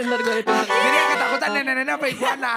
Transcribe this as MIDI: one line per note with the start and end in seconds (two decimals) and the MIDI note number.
0.06 0.37 71
0.47 0.61 57
0.47 0.61 60
0.47 0.61 66
0.47 0.61 69
0.70 1.14 67
0.70 1.14 71
0.70 1.14 74
0.70 1.14 81
0.70 1.14 83
0.70 1.14 85
1.15 1.38 71
1.15 1.38 77
1.47 1.58 56
1.47 1.58 89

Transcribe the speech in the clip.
Ntar gue liatin ntar. Jadi yang ketakutan nenek-nenek apa iguana?